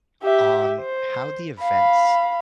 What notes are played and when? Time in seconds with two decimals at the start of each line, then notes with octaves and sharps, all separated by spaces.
0.23 G4 E5
0.80 C5
1.61 F5 B5